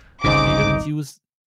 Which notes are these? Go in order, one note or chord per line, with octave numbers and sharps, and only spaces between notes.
G1 C2 A#2 C#3 D#4 C5 G#5 D6